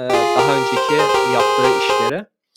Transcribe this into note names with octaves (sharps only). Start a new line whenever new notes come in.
G4
F4 G#4
G4 A#4
C5
A#4
G#4 C5
C5
G4 A#4
G#4 C5
G4 A#4
G#4 C5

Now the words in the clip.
Daha önceki yaptığı işleri.